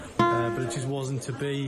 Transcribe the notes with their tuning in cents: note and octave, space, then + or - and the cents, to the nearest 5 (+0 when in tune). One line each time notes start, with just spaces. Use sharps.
F4 -20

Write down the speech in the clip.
uh, but it just wasn't to be.